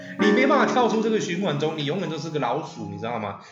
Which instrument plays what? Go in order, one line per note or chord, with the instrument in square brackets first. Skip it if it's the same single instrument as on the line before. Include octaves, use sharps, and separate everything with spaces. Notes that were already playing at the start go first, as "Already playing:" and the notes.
[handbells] A3 D4 E4 F#4 G#4 A6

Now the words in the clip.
你没办法跳出这个循环中，你永远都是个老鼠，你知道吗？